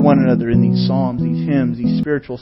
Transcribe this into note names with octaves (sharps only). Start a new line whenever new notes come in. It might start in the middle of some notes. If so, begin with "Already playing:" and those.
Already playing: E3 G#3 B3
B2 F#3 B3
E3 B3
E3 G#3 B3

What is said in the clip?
one another in these psalms, these hymns, these spiritual